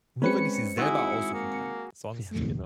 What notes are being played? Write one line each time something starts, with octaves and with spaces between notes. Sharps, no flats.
G#3 C4 C#4 B4 C#5 C#7
D#3 E4 F#4 G#4
A#3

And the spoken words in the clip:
Nur wenn ich sie selber aussuchen kann. Sonst Genau.